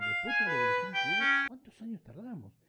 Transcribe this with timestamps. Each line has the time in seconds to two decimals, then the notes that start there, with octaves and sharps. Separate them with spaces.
0.01 F5
0.28 G#5
0.47 B4
0.94 G5
1.20 C#4